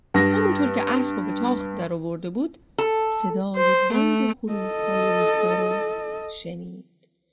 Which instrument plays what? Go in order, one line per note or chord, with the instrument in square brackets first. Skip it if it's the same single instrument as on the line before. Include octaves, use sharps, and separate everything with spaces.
[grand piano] G2 A#6
[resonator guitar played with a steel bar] A4
[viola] C5
A3
[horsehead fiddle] A4 D#5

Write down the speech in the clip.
همونطور که اسب به تاخت در آورده بود صدای بانگ خروزهای روستا رو شنید